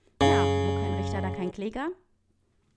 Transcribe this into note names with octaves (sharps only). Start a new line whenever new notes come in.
F#2 C#3